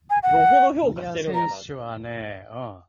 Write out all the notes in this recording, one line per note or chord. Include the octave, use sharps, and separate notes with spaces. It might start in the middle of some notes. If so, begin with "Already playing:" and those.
G#5
F#5
A#5